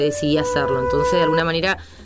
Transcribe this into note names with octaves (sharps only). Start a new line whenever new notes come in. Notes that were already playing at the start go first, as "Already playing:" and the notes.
Already playing: D5
B4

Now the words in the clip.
decidí hacerlo. Entonces, de alguna manera,